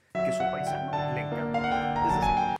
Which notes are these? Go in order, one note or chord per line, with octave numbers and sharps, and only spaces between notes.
F#3 E5
F#5
D3
G5
D3 A5
A#3
F5
F#5
D3 G5
A#5
F#3 A5
G#5
G5